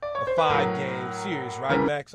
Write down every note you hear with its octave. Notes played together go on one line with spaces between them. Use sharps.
D5
C#5
C5
B4
A2 F#3 A#4
C#3 E3 G3 A#4